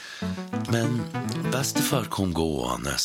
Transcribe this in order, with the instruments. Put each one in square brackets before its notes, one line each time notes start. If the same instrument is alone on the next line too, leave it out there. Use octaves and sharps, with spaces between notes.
[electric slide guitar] F#2 [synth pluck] A3
[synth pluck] F#3
[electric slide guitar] A2 [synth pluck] B3
[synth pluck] B2
[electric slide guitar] D3 [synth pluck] D4
[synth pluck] E3
[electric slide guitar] B2 [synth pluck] B3
[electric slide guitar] A2
[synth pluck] B2 [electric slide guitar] E3
[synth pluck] E3 [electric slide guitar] A3
[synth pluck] A2
[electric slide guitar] B3 [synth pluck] D4
[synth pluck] E3